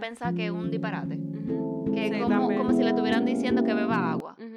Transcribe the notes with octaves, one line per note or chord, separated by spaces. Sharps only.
F3 G#3 C#4
D#3 F#3 A3 C#4
D#3 F#3 A3 C#4
G#3 C4 E4 A4
G#3 C4 E4 A4
G#3 B3 E4
G#3 B3 E4
A#3 C#4 E4 G4 A#4
A#3 C#4 E4 G4 A#4
C3 F3 A3 D4